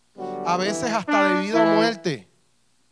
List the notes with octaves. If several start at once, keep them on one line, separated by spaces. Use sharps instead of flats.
D3 F#3 G3 B3 F#4
E3 E4
D4
E3 E4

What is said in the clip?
a veces hasta debido a muerte.